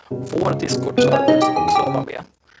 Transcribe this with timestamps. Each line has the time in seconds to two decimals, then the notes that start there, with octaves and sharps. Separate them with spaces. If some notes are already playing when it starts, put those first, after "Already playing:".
0.10 B2 G3
0.40 C#2
0.69 B2 G3
0.98 C#2 B3
1.13 C#4
1.27 B2 G3 D#4
1.42 G4
1.56 E2 G#4
1.68 G#4
1.75 G4
1.86 C#3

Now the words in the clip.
vår Discord-server som också var med.